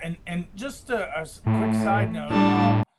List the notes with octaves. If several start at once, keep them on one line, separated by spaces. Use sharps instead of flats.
A2 A3
A2 G3 D4 A5